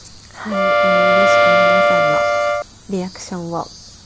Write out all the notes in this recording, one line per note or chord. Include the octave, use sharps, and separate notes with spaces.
D5 F5